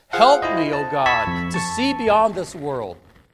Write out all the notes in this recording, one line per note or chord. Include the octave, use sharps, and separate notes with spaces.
F4 G#4 C5 F5 F#5
E4 F4 C5 D#5
A5
A5 B5 C#6 E6 G#6 B6
F2
A5 C#6